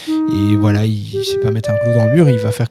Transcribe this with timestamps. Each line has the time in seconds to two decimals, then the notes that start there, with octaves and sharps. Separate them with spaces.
0.07 D#4
1.13 G4
1.26 G4
1.63 D5
2.25 B4